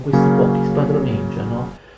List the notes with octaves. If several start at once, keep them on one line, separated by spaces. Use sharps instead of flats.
C#3 F#3 A#3 C#4